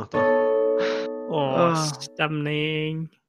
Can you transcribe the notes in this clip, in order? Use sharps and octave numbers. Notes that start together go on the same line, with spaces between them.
B3 D#4 A4 C#5